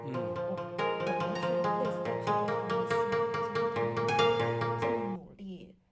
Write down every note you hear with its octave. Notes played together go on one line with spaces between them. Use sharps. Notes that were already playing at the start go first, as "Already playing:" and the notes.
Already playing: A#2
F3
F3
F3
G#3 A#4
F3
G#5
F3
A#5
F3
G#3
F3
A#2
G#3
A#3
A#3
A#3
A#3
A#3
A#3
A#2
A#3
G#5
A#3 F5
A#2
A#3
A#2